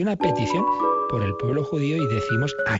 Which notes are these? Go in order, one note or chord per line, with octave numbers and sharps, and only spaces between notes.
D4 F#4 B4 D5 A5
B5
C#6
B5
E4 G#4 B4 D5 D6
G#4 D5
G#4 C#5 E6
F#6
C#5 F#6